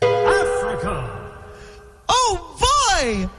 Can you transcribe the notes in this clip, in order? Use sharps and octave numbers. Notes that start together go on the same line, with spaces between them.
G#4 B4 F5